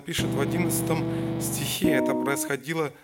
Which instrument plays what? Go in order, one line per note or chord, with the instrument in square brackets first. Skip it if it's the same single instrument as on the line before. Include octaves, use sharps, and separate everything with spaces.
[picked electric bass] D2 B2 G3 [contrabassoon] E3
[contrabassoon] B2 [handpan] D#4